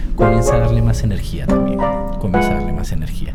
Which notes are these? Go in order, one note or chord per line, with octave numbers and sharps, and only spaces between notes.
F4 G4 G#4 C5 D5 F5
G#4 C#5 D5
G3 C4 D5
D5 F5 A#5 B5
G#3 F4 B4 E5 F#5 G#5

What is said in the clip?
comienza a darle más energía también. Comienza a darle más energía.